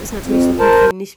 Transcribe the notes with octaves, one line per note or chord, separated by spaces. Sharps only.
F2
A#4 C5 A5